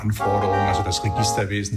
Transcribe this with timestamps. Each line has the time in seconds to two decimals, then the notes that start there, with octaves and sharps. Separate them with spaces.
0.20 A#3 C#4 G4 C#5 F5
0.41 G#5 C6
0.52 G5 A#5
0.84 A#3 C#4 G#4
1.17 D#5 G5